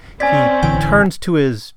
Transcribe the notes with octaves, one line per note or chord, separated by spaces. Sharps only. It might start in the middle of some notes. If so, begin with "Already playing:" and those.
C4 C#4 D5 G#5 G#6 B6
A1 D3 E3 G5